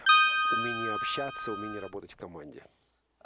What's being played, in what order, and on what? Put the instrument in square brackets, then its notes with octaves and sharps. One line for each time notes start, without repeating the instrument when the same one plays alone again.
[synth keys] D#6 G6